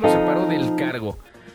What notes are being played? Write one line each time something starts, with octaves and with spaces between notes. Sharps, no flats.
F3 C4 D#4 A4 G5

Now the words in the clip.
lo separó del cargo.